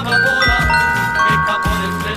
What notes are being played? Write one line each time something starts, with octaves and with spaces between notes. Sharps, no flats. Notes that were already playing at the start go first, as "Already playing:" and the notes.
F#6 G6
D#6 B6
A#5 F#6
C#6 G6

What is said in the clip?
amapola que escapó de entre